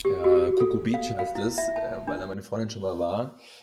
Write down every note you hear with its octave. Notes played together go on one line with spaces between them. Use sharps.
G4
F#4
A4
F5
F5
E4
E5
A5
D4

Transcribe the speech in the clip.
Äh, Coco Beach heißt es, äh, weil da meine Freundin schon mal war.